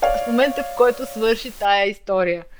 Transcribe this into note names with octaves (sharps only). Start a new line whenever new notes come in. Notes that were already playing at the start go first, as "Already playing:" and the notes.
C#5 D5 F5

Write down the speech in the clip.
в момента, в който свърши тая история.